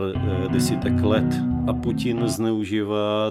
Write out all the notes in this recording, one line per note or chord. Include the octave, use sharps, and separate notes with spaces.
F#2 C3
C3
B2 D#3 F#3
C3
F#2 B2
D#3 F#3
D#2
D#3 A3 C4
C3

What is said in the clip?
eh, desítek let a Putin zneužívá